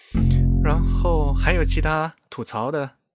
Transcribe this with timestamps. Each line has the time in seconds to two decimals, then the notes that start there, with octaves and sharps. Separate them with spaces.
0.14 F1 C4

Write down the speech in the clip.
然后还有其他吐槽的，